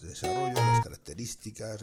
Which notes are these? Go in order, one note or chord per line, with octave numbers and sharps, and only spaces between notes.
F#4
A#2 G#4 A#4 A#5